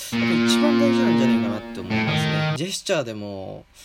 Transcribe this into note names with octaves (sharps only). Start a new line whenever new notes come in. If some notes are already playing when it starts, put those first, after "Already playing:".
A#2
A2
D#3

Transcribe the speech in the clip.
やっぱ一番大事なんじゃないかなって思いますね。ジェスチャーでも